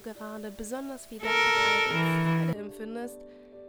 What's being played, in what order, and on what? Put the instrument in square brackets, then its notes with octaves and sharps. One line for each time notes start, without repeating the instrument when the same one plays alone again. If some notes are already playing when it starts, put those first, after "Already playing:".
[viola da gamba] A4 A#4
E3